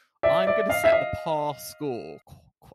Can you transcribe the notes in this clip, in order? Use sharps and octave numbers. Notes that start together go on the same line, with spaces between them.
D5 E5
D5 E5
D#5 F5
E5
D#5 F5